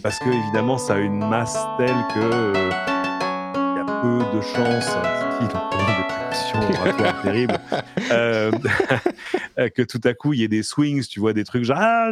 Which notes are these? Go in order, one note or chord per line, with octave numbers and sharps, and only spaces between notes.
A5
D3
A5
B3
D3
A3
A3
C#4 A5
G#5
F#3
F#5
F#3 E5
F#5
C#4 A5
A5
F#3 G#5
C#4
G#3
B3
B2 F#5
F#5
G#5
G#5
G#3 F#5
E5
C#4
A3
C#5
D5
C#4 E5
F#5
B2
A5
G#3 A5
G#5
C#4
F#5